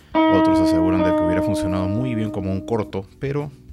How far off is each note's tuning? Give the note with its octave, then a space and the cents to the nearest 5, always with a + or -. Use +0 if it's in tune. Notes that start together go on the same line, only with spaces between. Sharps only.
D#4 +40
D#4 -20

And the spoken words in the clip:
Otros aseguran de que hubiera funcionado muy bien como un corto, pero